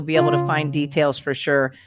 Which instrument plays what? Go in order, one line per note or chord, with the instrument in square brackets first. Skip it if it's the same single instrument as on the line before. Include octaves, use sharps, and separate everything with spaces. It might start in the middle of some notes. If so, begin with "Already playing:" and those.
[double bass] C#3 [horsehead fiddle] F4